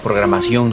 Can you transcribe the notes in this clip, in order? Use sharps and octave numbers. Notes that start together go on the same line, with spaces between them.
F4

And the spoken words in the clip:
programación,